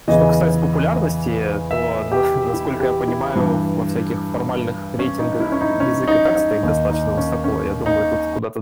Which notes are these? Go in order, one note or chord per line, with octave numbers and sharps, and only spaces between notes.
E2 C#3 E3 D#5
E5
G4
E4
G4
E4
G2 E3
C#4
D#4
E4
C#4
D#4
C#4
D#4
D#4
D#2 D#3 D#4
D#4
C#4
C#4
D#4